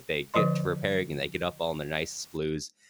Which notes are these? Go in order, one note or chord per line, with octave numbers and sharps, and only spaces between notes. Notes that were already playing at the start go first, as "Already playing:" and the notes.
D3 F3 B4 D#5 C6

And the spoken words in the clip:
they get to preparing and they get up all in their nicest blues,